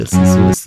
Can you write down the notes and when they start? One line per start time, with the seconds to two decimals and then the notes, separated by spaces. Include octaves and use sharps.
0.12 F#2 F#3 C#4